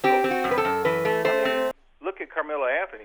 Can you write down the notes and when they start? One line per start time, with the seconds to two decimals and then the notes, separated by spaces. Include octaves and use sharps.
0.04 C4 G4
0.24 C4
0.31 F#4
0.44 F#2
0.51 B4
0.58 A4
0.65 F#2
0.85 E3 B4
1.05 A3
1.25 A3 C5
1.45 C4